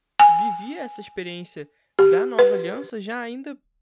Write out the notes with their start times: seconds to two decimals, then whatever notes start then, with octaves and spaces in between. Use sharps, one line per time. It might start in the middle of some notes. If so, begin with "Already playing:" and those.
0.20 G#5
1.99 G4
2.39 B4